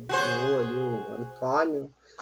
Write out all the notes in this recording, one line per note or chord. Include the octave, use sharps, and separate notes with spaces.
F#4 G#4 C5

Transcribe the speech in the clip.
no ali, o Antônio,